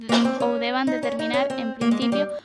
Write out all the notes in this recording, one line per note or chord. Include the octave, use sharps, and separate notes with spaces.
A#3
C4
C#4
D#4
C#4
D#4
C#4
C4
A#3
G#3
A#3
G3